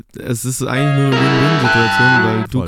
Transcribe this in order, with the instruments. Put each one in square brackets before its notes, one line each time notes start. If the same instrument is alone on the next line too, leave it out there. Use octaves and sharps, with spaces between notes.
[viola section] C#5 F5 [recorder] D#5
[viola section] E4 G#4 F#5 [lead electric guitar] A#4 E5
[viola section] E5 [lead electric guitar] G5 A5 [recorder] F#6
[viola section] F#3 E4